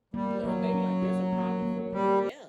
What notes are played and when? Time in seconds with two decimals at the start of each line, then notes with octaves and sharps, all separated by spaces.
0.14 G3 A#3
0.44 F#3 A#3
0.74 C#4
1.03 F#4
1.33 A#3
1.62 A#3
1.92 G3 A#3